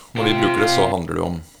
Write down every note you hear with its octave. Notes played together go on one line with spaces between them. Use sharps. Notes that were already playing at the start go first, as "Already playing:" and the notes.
C4 F4 G4